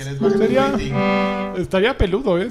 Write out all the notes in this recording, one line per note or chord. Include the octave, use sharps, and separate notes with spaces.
G#3 A3 G4
G3 B3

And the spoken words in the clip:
Que les bajen el Sería, rating. Estaría peludo, ¿eh?